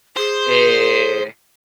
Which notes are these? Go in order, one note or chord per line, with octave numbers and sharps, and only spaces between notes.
G#4 C5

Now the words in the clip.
eh,